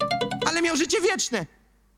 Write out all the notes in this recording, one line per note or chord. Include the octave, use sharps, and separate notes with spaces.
D5
F5
B4
F#5
B4